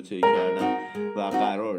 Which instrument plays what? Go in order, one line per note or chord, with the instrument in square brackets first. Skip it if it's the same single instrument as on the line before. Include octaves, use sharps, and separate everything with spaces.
[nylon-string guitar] G#3 [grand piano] A#4
[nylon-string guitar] C4 D#4 F#4
G#3
C4 D#4 F#4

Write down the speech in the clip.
طی کردن و قرار